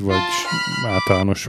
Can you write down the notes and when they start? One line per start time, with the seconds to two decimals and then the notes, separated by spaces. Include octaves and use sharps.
0.10 F4 A5
0.45 B5 F6
0.90 B5 D6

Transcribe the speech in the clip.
vagy általános